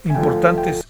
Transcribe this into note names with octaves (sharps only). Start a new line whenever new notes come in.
G#5
D2 D3 F3 G5
G5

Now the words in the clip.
importantes